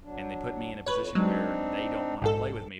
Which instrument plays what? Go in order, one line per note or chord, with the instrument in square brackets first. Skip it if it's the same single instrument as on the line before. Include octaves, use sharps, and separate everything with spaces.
[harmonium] F#3 D4
[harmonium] F2 [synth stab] B4 C#5
[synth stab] F#3 G#3 [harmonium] C4 D4 D#4
[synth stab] A#1 G#2 A4